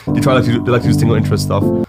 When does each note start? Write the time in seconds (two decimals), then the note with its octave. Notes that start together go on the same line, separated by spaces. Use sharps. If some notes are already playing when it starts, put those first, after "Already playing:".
0.07 G1 G2 D3
0.84 G1 G2 D3
1.61 A#2 F3 A3 C4